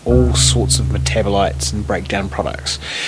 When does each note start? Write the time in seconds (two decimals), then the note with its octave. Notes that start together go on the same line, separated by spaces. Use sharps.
0.09 D2 C3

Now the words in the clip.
all sorts of metabolites and breakdown products,